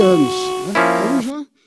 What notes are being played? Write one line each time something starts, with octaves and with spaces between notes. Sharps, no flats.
F#4
F3 A#3 C#4 E4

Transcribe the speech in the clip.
anos. Né? Então já